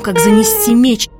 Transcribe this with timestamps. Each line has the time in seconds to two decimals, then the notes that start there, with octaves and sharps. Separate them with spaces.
0.16 A#4
0.30 A4
0.43 A4
0.57 G#4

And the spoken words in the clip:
как занести меч